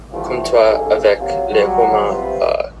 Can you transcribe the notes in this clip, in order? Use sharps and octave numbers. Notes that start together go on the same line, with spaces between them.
E3 G3 A3 B3 C4 F4
B1 C3 A#3 C#4 G#4 A4
C3 F#3 A#3 F4
F#3 G3
C3 G3 E4 F4 B4 C5